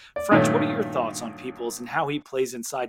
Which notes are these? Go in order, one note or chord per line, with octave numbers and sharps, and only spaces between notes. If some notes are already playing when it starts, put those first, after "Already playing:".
D5
G2 A#2 D#3 F#3 A3 C#4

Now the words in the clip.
French, what are your thoughts on Peoples and how he plays inside?